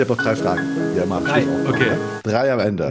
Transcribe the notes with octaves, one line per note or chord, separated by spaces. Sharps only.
C#3 F#6
E3 G#3
C#3 G#6
E3 G#3
C#3
E3 G#3
F#6
C#3 G#6
E3 G#3
A2 G#6
F#6
G#3 G#6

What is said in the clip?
Ich habe noch drei Fragen. Die ja immer am Drei, Schluss auch kommen. okay. Ne? Drei am Ende.